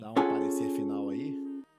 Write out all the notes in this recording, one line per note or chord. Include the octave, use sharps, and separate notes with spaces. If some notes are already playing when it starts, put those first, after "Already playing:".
C#4 F4 G#4 A4 F#5 G#5